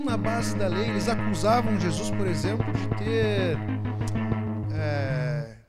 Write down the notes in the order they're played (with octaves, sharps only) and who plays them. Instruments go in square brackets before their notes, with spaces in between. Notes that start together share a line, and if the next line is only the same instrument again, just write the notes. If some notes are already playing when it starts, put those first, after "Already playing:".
Already playing: [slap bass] D4
G#2
G#2
G#2
G#2
G#2
G#2
G#2
G#2
G#2
G#2
G#2
G#2
G#2
G#2
G#2
G#2 D4
G#2
D4
G#2 C#4
G#2
G#2 C#4
G#2
G#2 C4
G#2
G#2 C4
G#2 B3
G#2 A#3
G#2 A3
G#2
G#2
G#2
G#2
G2
D3